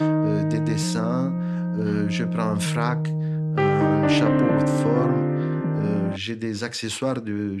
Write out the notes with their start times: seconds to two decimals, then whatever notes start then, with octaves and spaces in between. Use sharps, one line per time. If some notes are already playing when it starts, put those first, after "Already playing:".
Already playing: D#3 D#4
0.83 F3
2.66 D#3
3.58 D3 G4
3.81 D#4
4.03 D4
4.26 C4
4.49 D3 D4
4.95 F4
5.40 D#3
5.64 D#3
5.86 F3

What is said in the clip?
euh, des dessins. Euh, je prends un frac, un chapeau de forme. Euh, j'ai des accessoires de...